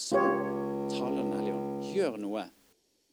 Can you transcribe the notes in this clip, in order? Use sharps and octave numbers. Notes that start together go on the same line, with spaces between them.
C#2 F4 G4 C#5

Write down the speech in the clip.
sånn taler Den hellige ånd. Gjør noe